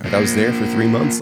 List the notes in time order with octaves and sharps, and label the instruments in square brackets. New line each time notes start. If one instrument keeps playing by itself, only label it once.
[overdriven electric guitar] F3 A#3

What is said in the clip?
Like I was there for three months.